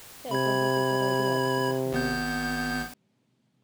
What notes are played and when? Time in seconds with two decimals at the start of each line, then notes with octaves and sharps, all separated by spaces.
0.31 C3 B5 G#6
1.92 G#1 B3 G6